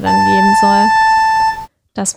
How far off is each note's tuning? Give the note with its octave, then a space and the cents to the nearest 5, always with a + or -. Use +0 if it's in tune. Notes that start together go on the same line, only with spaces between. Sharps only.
A5 +5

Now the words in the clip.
dann geben soll, dass